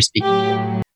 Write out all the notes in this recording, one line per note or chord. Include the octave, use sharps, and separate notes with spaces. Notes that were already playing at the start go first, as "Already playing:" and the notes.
A2 F#3 G4